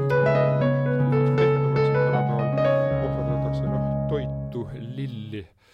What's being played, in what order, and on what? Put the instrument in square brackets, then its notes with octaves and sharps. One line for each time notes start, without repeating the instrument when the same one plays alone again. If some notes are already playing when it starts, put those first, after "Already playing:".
Already playing: [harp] C#3 B3 [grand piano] G#4
[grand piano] B4
[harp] G#3 [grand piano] E5
[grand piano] D#5
[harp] B3 [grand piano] C#5
[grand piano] B4
[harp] C#3
[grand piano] A4
[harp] C#3 [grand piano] A4
[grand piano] A4
[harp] G#3 [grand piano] A4
[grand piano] B4
[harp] G#3 [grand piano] F#5
[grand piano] D#5
[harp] C#4
[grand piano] D#5
C#5
[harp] C#2
C#3
G#3